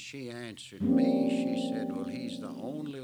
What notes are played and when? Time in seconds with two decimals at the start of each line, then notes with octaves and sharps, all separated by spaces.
0.80 F3 G3 A#3 C4 C#4